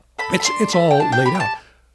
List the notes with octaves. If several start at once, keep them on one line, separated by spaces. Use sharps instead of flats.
A4 B5
B5
D4 C6
A4 B5
G5
D4 A5
G5
G4 B5
G5
A5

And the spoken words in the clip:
it's it's all laid out.